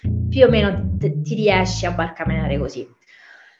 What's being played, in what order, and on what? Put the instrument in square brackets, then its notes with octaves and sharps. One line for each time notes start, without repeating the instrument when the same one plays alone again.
[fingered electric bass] F2 A#2 G#3
E1 D#2 D3
D#1 E2 G2 F#3
D3 D#3
A1
C2 C3 F3 G3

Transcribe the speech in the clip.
più o meno t- ti riesci a barcamenare così.